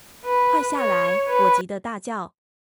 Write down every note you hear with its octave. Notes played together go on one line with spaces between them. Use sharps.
B4
C#5
B4